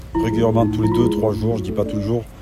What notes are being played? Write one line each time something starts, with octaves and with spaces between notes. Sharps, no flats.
F3 E4
G#3
A2
D#4
A2
F3 E4
F4
G#3 E4
A2
A2
F#3
A3
D4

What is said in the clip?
régulièrement tous les 2-3 jours, je dis pas tous les jours,